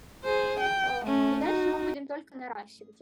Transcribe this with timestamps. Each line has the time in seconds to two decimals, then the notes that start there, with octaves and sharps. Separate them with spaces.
0.25 G#4 C5
0.60 G5
1.06 A3 C#4
1.46 D#4 F#4